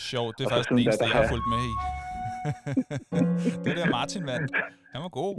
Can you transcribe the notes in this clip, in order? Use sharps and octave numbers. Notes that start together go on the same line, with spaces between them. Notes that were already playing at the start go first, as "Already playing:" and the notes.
E3
D2 F3
F#1 C#2 C#6
F#5
A#3 F4
F3 C#4 B4 F5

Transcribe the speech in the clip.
Sjovt, det er Og faktisk den eneste, der jeg har fulgt med i. det der Martin vandt. Han var god.